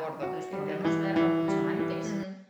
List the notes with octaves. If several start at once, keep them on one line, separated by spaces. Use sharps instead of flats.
F#4
G3
E3
E3
G3
E3